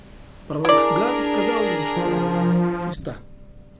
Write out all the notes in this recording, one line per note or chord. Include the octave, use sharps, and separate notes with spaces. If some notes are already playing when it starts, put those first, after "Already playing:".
D4 E4 G#4 A#4 D5
F3